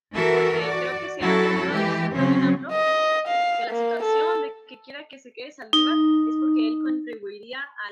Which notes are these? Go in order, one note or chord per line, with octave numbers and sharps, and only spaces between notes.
E3 F#4 A4 A#4 E5
F#4 D5
F#3 C#4 E4 F#4 A4
E3 G#3 G4
C#3 F#3 C4 C#4
D#5
F5
A#3
A4
D#4